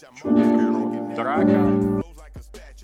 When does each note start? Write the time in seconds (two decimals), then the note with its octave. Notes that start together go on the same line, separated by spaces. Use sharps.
0.25 A#2 A3 D4 G4
1.36 A2 G3 D4